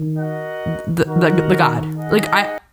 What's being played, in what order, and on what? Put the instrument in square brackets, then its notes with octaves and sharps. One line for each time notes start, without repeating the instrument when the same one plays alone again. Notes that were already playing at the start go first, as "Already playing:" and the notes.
Already playing: [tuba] D#3
[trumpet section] F#4 A#4 D#5 F#5
[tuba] D#3 [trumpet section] F#4 A#4 D#5 F#5
[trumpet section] D#4 G#4 D#5 F#5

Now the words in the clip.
The the the god. Like I.